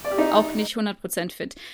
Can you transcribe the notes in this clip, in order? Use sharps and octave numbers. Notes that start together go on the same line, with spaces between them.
D5
G4
D#4